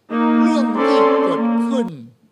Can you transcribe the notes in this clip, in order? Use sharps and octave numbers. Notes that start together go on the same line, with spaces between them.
A#3 D#4
C4 C#4 A4 D5 C6
A#3